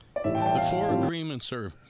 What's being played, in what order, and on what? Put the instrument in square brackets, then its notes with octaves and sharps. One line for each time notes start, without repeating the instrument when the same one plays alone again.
[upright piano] D5
[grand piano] A2 E3 G3 [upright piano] E5
[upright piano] G5
A5
G5
F5
[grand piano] A2 G3 C4 F4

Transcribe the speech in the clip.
The four agreements are